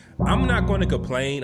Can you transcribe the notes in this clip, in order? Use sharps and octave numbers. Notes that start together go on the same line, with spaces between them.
B1 F2 F#3 G#3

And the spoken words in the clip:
I'm not going to complain.